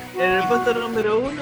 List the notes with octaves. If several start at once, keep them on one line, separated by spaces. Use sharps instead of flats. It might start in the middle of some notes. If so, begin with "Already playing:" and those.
F#4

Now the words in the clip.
En el puesto número uno.